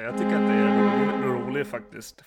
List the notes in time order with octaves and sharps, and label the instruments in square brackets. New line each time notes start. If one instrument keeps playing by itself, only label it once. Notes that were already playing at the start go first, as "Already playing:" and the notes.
[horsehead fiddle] G#3 C4